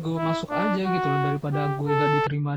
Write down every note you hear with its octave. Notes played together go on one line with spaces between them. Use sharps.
E4
D4
F#4
G4
A4